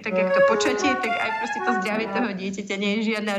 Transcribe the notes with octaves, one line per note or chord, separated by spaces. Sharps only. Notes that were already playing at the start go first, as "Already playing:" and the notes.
F#3
C#5
G#3
F#4
F5
A5
G#5
F#4
E2
G3